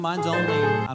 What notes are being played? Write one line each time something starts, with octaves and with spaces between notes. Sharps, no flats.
A2 G#4
F#3 A3 D#4 C5
A2 A4
F#3 A3 D#4 G#4